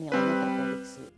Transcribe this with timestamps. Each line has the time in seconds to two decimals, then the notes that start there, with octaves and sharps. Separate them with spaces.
0.12 G3 C4 B4